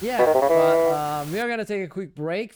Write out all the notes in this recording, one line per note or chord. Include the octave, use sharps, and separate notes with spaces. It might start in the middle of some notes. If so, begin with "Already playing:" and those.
B2
D#3
C3
C#3
E3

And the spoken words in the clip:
Yeah, but um, we are gonna take a quick break.